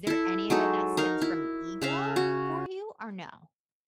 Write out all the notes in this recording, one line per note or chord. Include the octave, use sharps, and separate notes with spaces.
E4 A4
F#3 G#3 D#4 A4
D#4 A#4 F5
E4
C#3 E5 F5
F#4